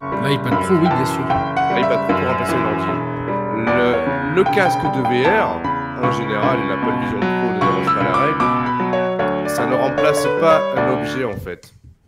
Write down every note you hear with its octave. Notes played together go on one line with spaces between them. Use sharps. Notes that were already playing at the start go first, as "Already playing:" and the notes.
Already playing: F#1 C#6
G3
F#2 B5
G5
E3 A5
F#1 G5
F#5
G3
E5
F#2
E3
E1
G3
E2 D5
C#5
C#3
E1 G5
G5
G3 G5
G5
E2 A5
C#3 B5
C#2 C#6
C#2
B2
F#3
C#2 C#6
E6
C#2
D6
B2 D6
B5
F#3
C#5
D2 C#5
D5
D2
D5
D3 C#5
C#5
B4
G3
C#5
D2 D5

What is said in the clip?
L'iPad Pro, oui, bien sûr. L'iPad Pro pour remplacer un ordi. Le, le casque de VR, en général, et l'Apple Vision Pro ne déroge pas la règle, ça ne remplace pas un objet, en fait.